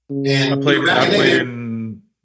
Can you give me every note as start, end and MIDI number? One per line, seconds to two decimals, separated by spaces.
0.10 0.76 49
0.90 1.41 33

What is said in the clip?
And I played. I played in.